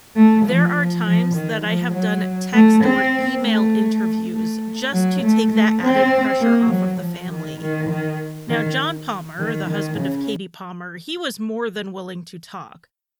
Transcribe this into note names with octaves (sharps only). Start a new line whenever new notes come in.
A3
F3
F3
D#3
F3
F#3
A3
C4
A3
A3
F#3
A3
A3
C4
A#3
F#3
F3
D#3
D#3
D#3
D#3
D#3
D#3
C#3